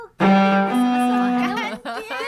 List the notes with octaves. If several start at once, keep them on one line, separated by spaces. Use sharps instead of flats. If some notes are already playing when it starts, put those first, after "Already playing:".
G3
B3